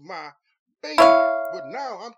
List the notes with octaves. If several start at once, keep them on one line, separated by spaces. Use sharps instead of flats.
E4 C#5 F5